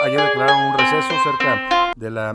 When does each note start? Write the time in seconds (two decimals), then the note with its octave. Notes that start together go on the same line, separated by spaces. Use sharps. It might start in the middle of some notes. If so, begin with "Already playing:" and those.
Already playing: D5
0.18 G#4
0.48 G#5
0.79 C4
1.10 C5
1.40 C4
1.71 F4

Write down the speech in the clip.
Ayer declararon un receso cerca de la...